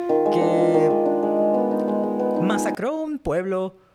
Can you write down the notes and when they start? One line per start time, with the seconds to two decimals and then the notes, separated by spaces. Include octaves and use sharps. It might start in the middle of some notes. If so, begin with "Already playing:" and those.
Already playing: F4
0.09 D#3
0.26 G#3
0.41 D4
0.58 F4
0.74 D#3
0.90 G#3
1.06 D4
1.23 G#3
1.38 G#3
1.54 B3
1.71 D#4
1.88 G#3
2.03 G#3
2.19 B3
2.36 D#4
2.52 G#4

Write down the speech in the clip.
que masacró un pueblo,